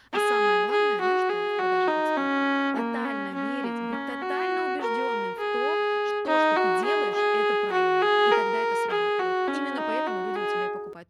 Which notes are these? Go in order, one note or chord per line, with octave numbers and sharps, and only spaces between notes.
G#4
G#4
F#4
G#4
F#4
D#4
C#4
A#3
C#4
C#4
A#3
C#4
F#4
A#4
G#4
D#4
F#4
G#4
G#4
F#4
G#4
A#4
G#4
F#4
C#4
D#4
F#4
G#4